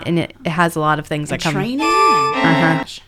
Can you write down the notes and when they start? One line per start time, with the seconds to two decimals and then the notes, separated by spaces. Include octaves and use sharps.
1.79 A4 A5 D6 D#7
2.33 C4 C#4 E5 A#5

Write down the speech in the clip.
and it, it has a lot of things that and come. training and oh Uh-huh. my